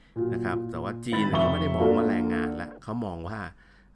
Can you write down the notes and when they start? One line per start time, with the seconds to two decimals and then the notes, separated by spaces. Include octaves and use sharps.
0.16 A#2 F#3
0.50 A#2
1.12 G#1 B5 A6 F#7
1.32 F1 E5 C#6 G7
1.79 A#3 D4 F4 F#4 A4 A#4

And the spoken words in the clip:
นะครับ แต่ว่าจีนเนี่ยเขาไม่ได้มองว่าแรงงานแล้วเขามองว่า